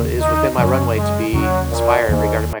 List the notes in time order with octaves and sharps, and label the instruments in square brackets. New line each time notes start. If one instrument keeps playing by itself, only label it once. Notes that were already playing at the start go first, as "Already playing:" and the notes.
Already playing: [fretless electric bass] D#2 C#3 A#3
[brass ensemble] D#4
[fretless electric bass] F#2 C#3 F#3 [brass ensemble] C#4
[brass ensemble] G#3
[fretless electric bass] D#2 C#3 A#3 C#4 [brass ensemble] F#3
[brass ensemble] A#2
[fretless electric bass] D#2 D#3 F#3 A#3 [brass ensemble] G#2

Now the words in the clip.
it is within my runway to be inspired regarding my